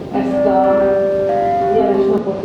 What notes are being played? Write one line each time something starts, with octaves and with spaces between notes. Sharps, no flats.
C4
D5
C4
D5
G4
D5
G4
F5
F5
G4
C4
G4